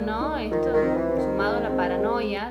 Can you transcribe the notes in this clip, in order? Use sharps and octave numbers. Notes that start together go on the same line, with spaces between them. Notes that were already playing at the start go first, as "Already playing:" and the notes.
Already playing: D3 A#3
D#4
D#3 F3
D#3
C4
E3
C4
D#3
G#3
C4
G#3